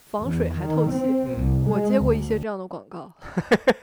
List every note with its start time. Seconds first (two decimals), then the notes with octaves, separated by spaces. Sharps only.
0.21 E2
0.59 D#3
0.91 C4
1.37 C2
1.67 G#3
2.03 D2